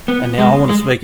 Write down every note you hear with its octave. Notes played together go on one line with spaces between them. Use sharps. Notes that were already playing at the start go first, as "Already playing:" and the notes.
B3
G#3
G#3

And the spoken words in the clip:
And now I want to speak